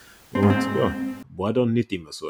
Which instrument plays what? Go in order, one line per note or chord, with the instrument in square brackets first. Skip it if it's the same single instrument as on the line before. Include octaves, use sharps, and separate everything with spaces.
[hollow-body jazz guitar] C4
G#2
C4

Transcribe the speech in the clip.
Und ja, war dann nicht immer so.